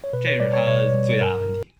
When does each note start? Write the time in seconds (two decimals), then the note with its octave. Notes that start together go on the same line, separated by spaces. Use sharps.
0.04 C#5
0.13 B2 B4
0.27 C#5
0.40 G3 D5
0.54 C#5
0.67 B2 C#5
0.94 G3
1.21 G2 A#4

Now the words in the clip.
这是他最大的问题。